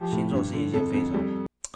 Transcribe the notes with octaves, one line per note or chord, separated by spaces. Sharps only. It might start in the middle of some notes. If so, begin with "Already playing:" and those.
Already playing: F3 G4
A2
G2
D3
F2 A4
F2
G3